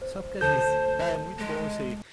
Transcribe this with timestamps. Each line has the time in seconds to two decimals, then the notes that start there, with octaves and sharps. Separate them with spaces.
0.02 C5
0.41 D2 A4 C5 A5 G6
1.39 G#3